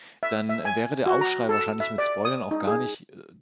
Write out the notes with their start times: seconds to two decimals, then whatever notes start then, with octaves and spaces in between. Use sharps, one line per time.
0.23 E5
0.49 E5
0.65 G#5
1.06 F#4
1.21 A#5
1.49 A4
1.80 E5
1.98 D5
2.25 D#6
2.51 D#4
2.67 G#4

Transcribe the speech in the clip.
dann äh, wäre der Aufschrei wahrscheinlich mit Spoilern auch gar nicht äh,